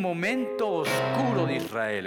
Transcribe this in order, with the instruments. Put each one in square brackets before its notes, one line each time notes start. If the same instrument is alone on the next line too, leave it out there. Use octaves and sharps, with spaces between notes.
[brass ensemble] G#4 C5
[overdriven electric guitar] C2 [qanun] C4 A#4 C#5
[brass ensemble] A2 E3